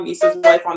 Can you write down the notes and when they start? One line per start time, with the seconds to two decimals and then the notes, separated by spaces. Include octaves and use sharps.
0.21 D#5
0.44 E5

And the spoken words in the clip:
in Issa's life on